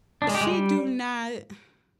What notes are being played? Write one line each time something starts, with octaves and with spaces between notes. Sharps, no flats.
D4
G#3
G4
G#3
G3